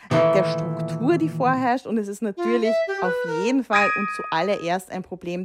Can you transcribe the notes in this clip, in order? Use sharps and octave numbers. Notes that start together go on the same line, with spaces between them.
A#2 D#3 E3 A3
F4
E5
G4
B4
A#4
D#6 G#6 A#6 D7 D#7